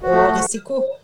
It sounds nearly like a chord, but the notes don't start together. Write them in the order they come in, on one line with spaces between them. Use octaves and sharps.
F#4 F3 A3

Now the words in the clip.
og risiko